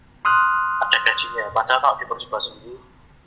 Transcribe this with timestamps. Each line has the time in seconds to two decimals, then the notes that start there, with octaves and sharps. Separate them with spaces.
0.25 C6 D#6 F6 F#6